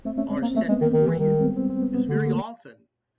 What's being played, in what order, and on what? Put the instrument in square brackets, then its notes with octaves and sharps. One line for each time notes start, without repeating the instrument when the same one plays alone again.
[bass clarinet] A3 [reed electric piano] C4
[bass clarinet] A3 [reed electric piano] C#4
[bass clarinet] G#3 [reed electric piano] C4
[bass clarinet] A#3 [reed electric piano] C4
[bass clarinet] A3 [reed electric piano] A#3
[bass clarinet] G#3
[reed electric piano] B3
[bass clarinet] D#3 [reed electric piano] A#3
[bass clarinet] D#3
E3
[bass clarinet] D#3 [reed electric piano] G3
[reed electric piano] G#3
C4
B3
C4
C4
B3
B3
[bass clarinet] D3 [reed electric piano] A#3
[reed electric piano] A3
A#3